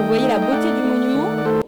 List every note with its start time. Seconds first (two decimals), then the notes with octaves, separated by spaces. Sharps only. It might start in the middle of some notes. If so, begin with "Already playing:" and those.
Already playing: D#3 A3 D#5 G5
0.23 D#4
0.42 D#5
0.52 A3 D5 F#5
0.84 A3
1.15 D#3
1.38 D5
1.46 A3 A4 C5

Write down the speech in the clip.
Vous voyez la beauté du monument?